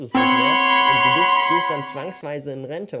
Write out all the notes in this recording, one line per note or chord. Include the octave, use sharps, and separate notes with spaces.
C4 C#5 F#5 B5 C6